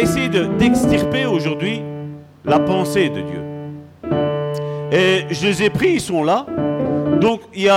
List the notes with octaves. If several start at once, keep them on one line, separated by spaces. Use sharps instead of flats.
E3 E4
G3
A3
B3
C4
D3 D4
D3 D4
E4
D3 D4
E4
D3 D4
C4
D3 D4
D4
E3 E4